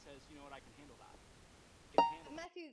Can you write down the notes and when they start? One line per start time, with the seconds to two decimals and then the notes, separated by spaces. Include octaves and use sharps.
1.98 A#5